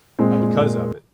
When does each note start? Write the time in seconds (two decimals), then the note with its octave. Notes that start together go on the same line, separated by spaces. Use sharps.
0.19 A#2 G#3 C4
0.40 A#2
0.61 A#2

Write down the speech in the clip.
uh, because of it.